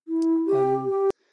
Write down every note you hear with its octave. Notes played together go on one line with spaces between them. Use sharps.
E4
G4
G4